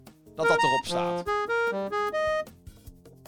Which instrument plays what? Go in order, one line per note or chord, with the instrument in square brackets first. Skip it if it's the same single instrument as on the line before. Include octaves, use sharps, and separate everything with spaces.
[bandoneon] A#4
A#5
F3
G#4
A#4
G3
G#4
D#5